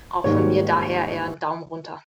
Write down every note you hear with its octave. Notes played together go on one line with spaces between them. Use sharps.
G#2 D#3 G3 A#3 C#5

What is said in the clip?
Auch von mir daher eher ein Daumen runter.